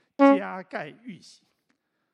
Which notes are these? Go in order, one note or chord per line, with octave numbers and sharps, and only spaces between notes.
C#4